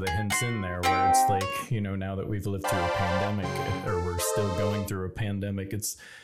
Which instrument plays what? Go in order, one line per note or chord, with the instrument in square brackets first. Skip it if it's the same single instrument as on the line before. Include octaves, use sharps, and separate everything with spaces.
[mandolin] G#4
F#4 C6
C4 D#4 G4 G5
C#5
[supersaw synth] C5 D5 F5 G5 A5 B5
F#2 C#3 G5 C6 C7
A4
A4 C5 D#5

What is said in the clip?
the hints in there where it's like, you know, now that we've lived through a pandemic or we're still going through a pandemic, it's,